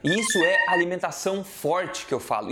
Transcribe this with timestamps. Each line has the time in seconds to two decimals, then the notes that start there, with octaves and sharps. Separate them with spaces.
0.07 A6
0.18 C6
0.30 A6
0.41 A#5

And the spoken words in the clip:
E isso é alimentação forte que eu falo.